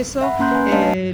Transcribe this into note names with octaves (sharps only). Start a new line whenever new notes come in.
E5 F#5 B5
A#3 C#4 A#5 C6 F#6 G6
B4 G#5
A3 D4 C#5 D#5 F5 A5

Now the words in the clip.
eso, eh,